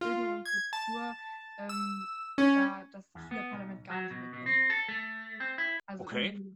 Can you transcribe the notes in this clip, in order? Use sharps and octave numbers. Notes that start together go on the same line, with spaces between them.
F4
G#6
A5
E6
C#4
E2
B3
B1
F#3
B2
B2
C4
A4
A3
C4
E4